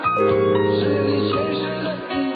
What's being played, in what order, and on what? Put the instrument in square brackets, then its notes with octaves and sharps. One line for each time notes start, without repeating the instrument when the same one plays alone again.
[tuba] G#2 [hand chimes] G4 A#4 C5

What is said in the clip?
是你前世的姻